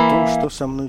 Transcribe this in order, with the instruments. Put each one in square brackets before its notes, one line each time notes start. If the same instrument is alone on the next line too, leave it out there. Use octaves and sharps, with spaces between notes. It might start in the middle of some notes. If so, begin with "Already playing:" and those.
Already playing: [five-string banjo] E3 A#3 E4